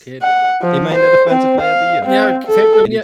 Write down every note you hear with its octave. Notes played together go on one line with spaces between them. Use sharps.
F#5
F3
C5
C4
F5
C4
A4